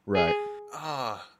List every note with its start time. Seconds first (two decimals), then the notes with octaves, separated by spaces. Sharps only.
0.15 G#4